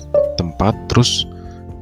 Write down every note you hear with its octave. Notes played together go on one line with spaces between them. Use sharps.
C#5 D5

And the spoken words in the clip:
tempat terus